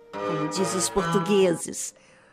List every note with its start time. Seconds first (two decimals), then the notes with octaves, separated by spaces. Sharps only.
0.13 G2
0.56 A2
0.98 E3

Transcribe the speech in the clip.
como diz os portugueses.